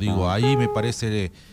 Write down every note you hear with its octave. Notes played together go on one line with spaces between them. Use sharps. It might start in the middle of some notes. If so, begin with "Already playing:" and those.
F2
G#4